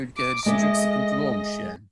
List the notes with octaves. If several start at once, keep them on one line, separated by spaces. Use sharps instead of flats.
D6
G#3 A4 D#5 E5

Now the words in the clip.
ülkeler için çok sıkıntılı olmuş yani.